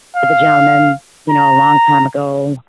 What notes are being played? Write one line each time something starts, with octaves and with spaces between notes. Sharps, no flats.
F5
A#5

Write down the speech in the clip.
with a gentleman, you know, a long time ago.